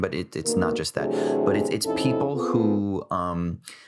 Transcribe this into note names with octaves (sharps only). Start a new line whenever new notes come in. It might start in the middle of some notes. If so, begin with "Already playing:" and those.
D2 B2 D#3 A#3 A#4
C3 E3 F#3 A3 D4 G#4
F2 C3 C#4 D#4 E4 A4
B3 C4 F4 G#4 A4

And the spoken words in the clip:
but it, it's not just that. But it's it's people who um,